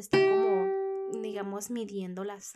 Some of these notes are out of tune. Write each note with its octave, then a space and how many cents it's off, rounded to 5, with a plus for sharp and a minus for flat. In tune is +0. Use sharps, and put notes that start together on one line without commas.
G4 -20